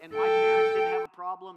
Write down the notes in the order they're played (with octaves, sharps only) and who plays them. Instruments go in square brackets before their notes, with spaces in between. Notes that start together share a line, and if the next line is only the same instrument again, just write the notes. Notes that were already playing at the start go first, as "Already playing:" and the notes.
[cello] A4 G5